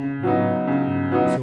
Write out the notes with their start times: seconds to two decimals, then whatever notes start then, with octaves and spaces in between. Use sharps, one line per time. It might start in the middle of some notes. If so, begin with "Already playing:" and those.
Already playing: C#3
0.23 F#3 B3 D#4
0.68 C#3
1.12 F#3 B3 D#4